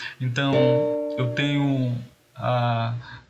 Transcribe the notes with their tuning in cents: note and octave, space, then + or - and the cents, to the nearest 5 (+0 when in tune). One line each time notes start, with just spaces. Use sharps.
D4 +10 A#4 -35 C#5 +0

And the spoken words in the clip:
Então eu tenho a